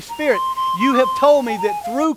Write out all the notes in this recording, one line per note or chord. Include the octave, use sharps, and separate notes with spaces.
A#5
C6
C6
C6
D6
C6
A#5
G#5
A#5
G#5
F5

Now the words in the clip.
Spirit. You have told me that through